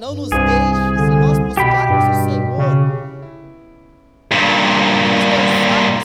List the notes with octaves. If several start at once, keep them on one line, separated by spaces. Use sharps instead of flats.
G2
C2 G#4
D3
B2 G4 G5 B5
G2
C#3
G2 A#2